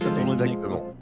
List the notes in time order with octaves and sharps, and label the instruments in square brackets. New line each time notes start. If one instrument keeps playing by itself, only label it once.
[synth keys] F3 G#3 F4 A4 C5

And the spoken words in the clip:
ça tourne au Exactement. quoi.